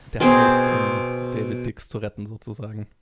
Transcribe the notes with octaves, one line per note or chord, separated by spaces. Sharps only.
B2 C4 G#4 C6